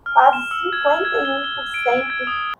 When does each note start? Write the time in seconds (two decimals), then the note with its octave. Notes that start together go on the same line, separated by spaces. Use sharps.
0.06 F6
0.33 E7
0.51 E6
0.73 G#6
0.93 F6
1.05 G#6
1.25 G7
1.44 G7
1.74 D7
2.10 G#6
2.27 D#6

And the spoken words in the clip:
quase 51%